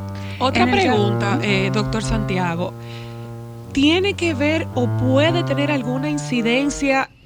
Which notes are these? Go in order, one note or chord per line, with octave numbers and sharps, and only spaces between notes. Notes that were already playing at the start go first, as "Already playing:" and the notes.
Already playing: G2
G2
A#2
C3
C3
A#2
F#2
G2
A2
C3
D3
D#3